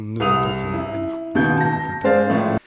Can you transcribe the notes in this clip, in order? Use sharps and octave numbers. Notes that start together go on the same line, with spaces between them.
C2 D#6 F7
E4
D#2 B2 G6
A5 A#6
G#3 C5 D5 F5 A6
A2 F3 A3